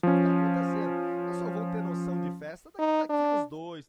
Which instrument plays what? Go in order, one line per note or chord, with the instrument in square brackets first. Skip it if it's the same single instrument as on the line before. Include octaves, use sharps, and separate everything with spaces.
[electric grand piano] F3 C#4
[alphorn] D#4
D4